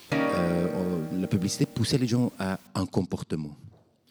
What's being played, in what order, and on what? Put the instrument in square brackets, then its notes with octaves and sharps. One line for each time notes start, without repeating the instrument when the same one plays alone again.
[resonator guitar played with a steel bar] D#3 G3 A#3 C#4